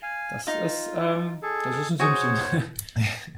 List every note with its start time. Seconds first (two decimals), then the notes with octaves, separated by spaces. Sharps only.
0.02 F5 G#5
0.47 D#4 F4 F5
1.42 G#4 A4
2.00 F#4 G#4 C5 C#5 F#5 G#5